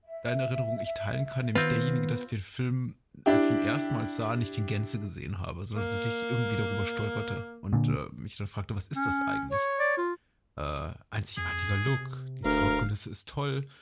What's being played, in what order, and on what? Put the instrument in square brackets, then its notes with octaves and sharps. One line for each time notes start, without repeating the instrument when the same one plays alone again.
[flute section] E5
[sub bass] D#3 [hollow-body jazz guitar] B3 [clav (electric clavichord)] C4 F4
[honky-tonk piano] D4 E4 G4
[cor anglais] A#3
[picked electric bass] A#2 D3
[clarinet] C#4
[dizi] C#5
[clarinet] D5
F4
[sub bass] F2 [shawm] G#4
[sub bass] C3
[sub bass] F1 [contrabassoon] D2 [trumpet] A#4 [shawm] F5